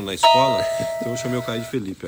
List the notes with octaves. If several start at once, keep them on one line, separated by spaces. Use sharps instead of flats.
D#5 E5 A#5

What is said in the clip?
na escola, então eu chamei o Caio de Felipe